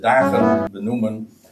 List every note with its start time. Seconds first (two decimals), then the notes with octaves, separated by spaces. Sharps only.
0.20 G2 C#4
0.32 C#4
0.39 B3 E4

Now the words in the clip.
dagen benoemen.